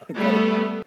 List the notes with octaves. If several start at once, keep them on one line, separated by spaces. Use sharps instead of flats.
G3 A3 B3